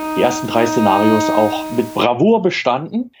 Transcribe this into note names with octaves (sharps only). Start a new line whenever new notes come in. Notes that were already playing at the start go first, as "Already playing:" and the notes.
Already playing: D#4
D#4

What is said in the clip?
die ersten drei Szenarios auch mit Bravour bestanden.